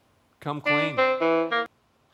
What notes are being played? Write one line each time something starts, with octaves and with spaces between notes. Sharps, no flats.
D4
C4
E3
A#3